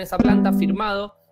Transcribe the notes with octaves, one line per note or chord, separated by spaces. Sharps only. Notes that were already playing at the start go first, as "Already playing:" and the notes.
G3 A#3 B3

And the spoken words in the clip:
esa planta firmado